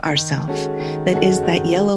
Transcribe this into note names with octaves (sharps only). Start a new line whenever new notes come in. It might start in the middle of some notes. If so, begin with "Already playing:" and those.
D#3
G#3 C#4 F#4 A4
D#3
G#3 C#4 F#4 A4
D#3